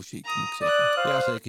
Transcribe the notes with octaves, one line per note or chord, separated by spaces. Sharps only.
A#5 D#6
D5 D#6 F#6
C5 F5